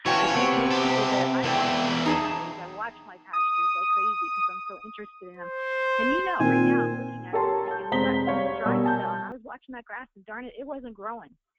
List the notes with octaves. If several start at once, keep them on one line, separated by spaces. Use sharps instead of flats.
E3 C#4 F4 F#4 C#5 G5 A5
C3 B3
G4 A4
E2 E3 D4 E4 G5
D#4 G#4 A5
D#6
C5
A#2 D#3 C4 G#5
G4 A4 A#4 C#5 A5 C6
A5 G6
F1 G#3 C5 A#5 B6 G7
G3 C#5 F5
B2 G3 A#4 E6
G#5 A5 G6